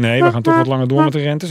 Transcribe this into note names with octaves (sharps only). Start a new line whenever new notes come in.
F4
E4
D#4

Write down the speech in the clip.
Nee, we gaan toch wat langer door met de rentes.